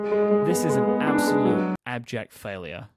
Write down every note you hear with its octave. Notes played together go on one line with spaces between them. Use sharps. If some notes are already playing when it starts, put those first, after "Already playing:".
Already playing: G#3
G#3
G#3
B3
G#3
B3
D4
G#3
F#3